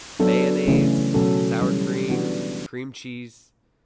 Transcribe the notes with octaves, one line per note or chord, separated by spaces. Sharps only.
F#3 B3 D4 A4
C#3 E3 A3 C#4
B2 F#3 C#4 F#4 A4
E3 G3 C#4
E3 B3 D4 F#4